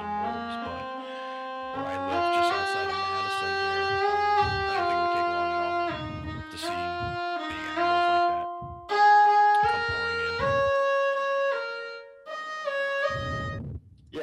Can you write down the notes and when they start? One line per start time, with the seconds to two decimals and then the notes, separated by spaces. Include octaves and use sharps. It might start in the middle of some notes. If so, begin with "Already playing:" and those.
Already playing: G#3
0.24 A#3
0.62 C4
1.00 C4
1.75 C#4
2.12 F4
2.51 G4
2.88 G4
4.01 G#4
4.38 G4
4.76 F4
5.89 D#4
6.26 D#4
6.64 F4
7.39 D#4
7.77 F4
8.89 G#4
9.27 G#4
9.65 A#4
10.40 C#5
11.16 C#5
11.52 A#4
12.28 D#5
12.66 C#5
13.03 D#5